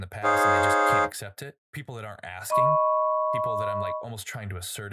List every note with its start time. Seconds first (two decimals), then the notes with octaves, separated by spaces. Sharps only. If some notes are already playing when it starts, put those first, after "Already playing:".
0.23 D#4 G#4 C5 C#5 F5
2.50 D#5 B5 C#6